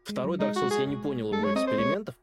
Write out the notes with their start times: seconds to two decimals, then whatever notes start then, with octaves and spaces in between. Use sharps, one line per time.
0.09 G#3
0.24 F#3
0.40 G#3 D#4
0.56 F#4
0.63 G#3
0.71 G#4
1.32 G#3 A4
1.40 A3
1.44 G#3 C#5
1.55 C4 D#5
1.67 C5
1.79 G#3 C#5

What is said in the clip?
Второй Dark Souls, я не понял его экспериментов.